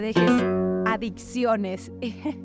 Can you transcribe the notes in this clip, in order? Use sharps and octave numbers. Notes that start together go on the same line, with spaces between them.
F3
B3
F#2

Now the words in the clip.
dejes adicciones